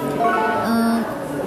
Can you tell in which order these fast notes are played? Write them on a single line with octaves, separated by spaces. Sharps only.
F5 C#6 F#6 E6 A5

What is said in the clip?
uh,